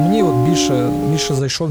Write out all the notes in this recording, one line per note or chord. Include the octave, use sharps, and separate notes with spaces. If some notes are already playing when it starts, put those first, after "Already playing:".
Already playing: D4 F5
F#4
D4
G#4
G#4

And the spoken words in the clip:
мені от більше більше зайшов,